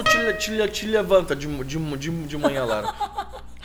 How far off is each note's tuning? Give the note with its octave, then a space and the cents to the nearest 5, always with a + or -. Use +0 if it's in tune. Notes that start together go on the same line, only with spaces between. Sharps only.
D#5 +20